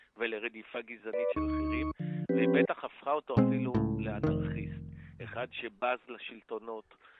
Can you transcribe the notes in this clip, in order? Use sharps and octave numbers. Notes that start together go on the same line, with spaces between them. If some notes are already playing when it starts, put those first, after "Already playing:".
B4 D5
D2 D#4 C#6
D3 F3
F3 C4 C#4 G4 B4
B2 G#3 C4
C#2 A2
F1 D#3